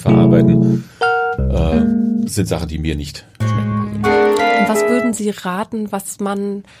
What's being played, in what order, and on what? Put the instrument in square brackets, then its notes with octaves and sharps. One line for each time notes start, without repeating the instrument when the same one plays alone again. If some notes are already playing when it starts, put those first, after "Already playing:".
[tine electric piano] C3 F#3 A3 E4 G#4
A#4 F#5 F6
C2
G#3 A#3
[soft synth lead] A2 [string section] G#3 [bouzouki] F#4 C5 C#5
[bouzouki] C#3 C4 G#4 [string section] A3 D4 A#4 [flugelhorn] F#5 [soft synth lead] C#6
[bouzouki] C4 B4 [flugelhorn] F5 [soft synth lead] B6
[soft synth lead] G#4 [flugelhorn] E5